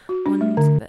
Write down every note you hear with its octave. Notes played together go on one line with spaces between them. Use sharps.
F#4
D4
A3
D3